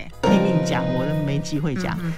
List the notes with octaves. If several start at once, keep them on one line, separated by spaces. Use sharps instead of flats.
C#3 F3 G3 C4 D#4 A#4 B4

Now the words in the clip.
拼命讲，我都没机会讲。